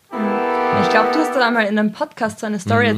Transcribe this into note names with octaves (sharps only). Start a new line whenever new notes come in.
A#3 B3 E4 G4 A4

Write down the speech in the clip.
Mhm. Ich glaube, du hast da einmal in einem Podcast so eine Story mhm.